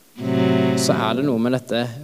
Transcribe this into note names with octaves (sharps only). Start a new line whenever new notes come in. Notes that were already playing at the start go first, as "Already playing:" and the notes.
A2 C3 F#3